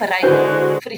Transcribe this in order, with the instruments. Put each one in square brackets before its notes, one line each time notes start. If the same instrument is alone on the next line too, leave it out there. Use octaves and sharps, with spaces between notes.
[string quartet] D3 G#3 [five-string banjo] E4 B4 C5 [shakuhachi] F#4